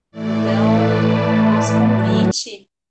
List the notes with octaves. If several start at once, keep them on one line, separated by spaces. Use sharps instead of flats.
A2 E3 A3 D5
B4
A4
A4
A2 F#3 A3 F#4